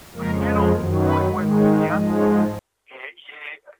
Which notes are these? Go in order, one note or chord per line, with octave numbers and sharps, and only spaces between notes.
F2 C#3 F3 G#3 A#3 A#4
F#2 D#3 F#3 A#3 A#4
B3 B4
G#2 D#3 G#3
C#4 C#5
G#2 F3 G#3 D#4 D#5
C#4 C#5